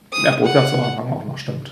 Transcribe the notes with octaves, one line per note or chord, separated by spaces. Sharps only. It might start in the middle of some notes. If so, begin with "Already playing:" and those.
D#6
F#5